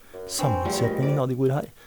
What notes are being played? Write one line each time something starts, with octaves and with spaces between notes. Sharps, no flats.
F#2
C4 D4 B4 G#5 B5 C#6
E2 F3 G3 A3 F#4
D#3 A#6
F2 D5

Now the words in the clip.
Sammensetningen av de ordene her